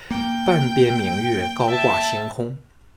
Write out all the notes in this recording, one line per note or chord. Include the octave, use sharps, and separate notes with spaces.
A#3 G5
E5 A5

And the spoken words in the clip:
半边明月高挂星空，